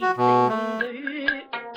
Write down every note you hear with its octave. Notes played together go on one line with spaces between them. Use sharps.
F#4
B2
A3